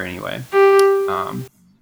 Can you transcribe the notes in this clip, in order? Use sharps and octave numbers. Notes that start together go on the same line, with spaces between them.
G4